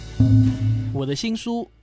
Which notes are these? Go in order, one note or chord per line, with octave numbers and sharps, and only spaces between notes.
A2 C4